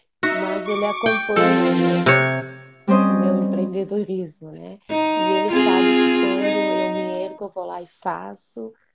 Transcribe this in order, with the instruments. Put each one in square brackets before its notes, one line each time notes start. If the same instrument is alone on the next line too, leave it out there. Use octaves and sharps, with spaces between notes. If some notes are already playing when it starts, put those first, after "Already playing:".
[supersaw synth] D#4 E5 [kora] F#4
[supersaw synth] C#6 D6
[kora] G5
[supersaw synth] F3 C4 F4 [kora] A4
[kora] C3 C#5
[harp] G3 C4 C#4 C5 D#5
[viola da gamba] D#4
C4 F4 G#4
D#4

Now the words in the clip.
mas ele acompanha o meu o meu empreendedorismo, né? E ele sabe que quando eu me ergo, eu vou lá e faço